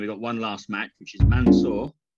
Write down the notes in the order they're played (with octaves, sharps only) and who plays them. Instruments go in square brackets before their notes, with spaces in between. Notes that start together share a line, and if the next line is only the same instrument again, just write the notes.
[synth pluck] A#1 F#2 A2 C#3
G3 B3 C#4 D4 F4 A4